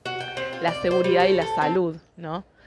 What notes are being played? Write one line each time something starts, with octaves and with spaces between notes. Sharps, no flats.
F#4
G5
C4
F4
D5
C5
G3
A3
A4
C4